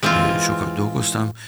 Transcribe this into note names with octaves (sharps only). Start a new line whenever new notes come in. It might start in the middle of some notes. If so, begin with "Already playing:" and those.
E3 G#3 C4 F4